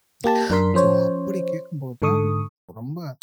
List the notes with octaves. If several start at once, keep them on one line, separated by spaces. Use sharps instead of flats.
A#3 G4 A5
F#2 D4 A#4 C6 B6
F3 C#4 C5 C#5
G#2 D3 A4 C#6 D#6